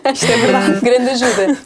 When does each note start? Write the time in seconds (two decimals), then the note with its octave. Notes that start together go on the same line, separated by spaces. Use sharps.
0.22 E2
0.31 A#2
0.39 B2
0.48 G3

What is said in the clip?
Isto é verdade. Grande ajuda.